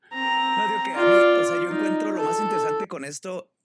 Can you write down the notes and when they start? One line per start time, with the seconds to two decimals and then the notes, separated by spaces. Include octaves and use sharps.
0.14 C4 A#5
0.95 F4 D5
1.70 D#4
2.16 A4